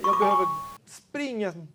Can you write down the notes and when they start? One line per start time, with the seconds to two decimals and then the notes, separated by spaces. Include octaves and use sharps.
0.04 C#6
0.13 D6
0.22 G#5
0.31 C#6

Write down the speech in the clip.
Jag behöver springa